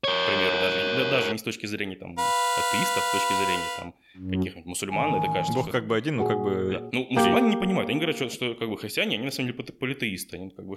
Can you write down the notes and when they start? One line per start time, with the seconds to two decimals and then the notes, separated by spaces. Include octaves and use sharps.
0.04 A#4 C#5
2.19 B4 F5
4.17 F#2
4.91 A1 D#3 G#5
6.18 A#2 F#4 G#4
7.17 A#3 G4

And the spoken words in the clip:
к примеру, даже, да, даже не с точки зрения там атеистов, с точки зрения там каких-нибудь мусульман, это кажется, Бог что- как бы один, но как бы... да. Ну, мусульмане не понимают. Они говорят, что, что как бы христиане, они на самом деле политеисты, они как бы